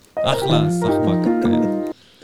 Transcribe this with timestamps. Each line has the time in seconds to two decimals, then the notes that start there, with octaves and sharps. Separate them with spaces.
0.17 D#5
0.24 C5
0.33 A#4
0.42 G4
0.49 D#3 F4
0.69 F3
0.82 A#4
0.88 G2 D#4 G4
1.07 F3
1.26 A#3 F4
1.45 A#3
1.52 D#4
1.64 G3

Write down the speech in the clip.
אחלה, סחבק. כן.